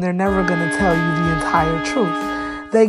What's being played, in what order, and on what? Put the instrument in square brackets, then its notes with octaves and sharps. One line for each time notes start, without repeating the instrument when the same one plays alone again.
[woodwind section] G#3 D4 G#4